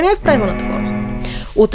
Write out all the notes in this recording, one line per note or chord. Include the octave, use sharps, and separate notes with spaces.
G#2 B2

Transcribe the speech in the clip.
не е в правилната форма. От